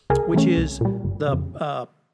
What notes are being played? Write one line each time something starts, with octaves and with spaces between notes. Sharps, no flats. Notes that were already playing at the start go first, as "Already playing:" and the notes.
C#2 G#4 A#4
C3 E3 A3 C#4
C2
A#2 G3
G1
F2 C#3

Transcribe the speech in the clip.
which is the